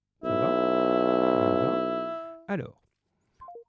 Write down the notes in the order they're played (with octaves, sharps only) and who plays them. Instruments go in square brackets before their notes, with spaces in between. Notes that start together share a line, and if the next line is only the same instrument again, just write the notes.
[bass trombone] B1 [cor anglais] E4